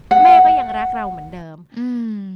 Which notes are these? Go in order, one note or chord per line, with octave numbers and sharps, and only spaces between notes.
F#5